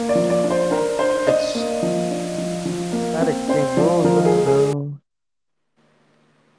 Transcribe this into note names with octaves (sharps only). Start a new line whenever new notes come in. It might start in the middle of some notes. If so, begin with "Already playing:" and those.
Already playing: A#3
D5
F3
D5
D4
C5
D4 A#4
D4 C5
D4 D#5
A#3
F3
D4
F3
F3
A#3
C4
C4 C5
F3 D5
F3 A#4
G#4
G#3
G#4